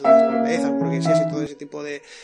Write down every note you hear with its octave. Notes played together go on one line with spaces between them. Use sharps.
A#3 E5
A#3
C#4
E3
D#3 E5
D#3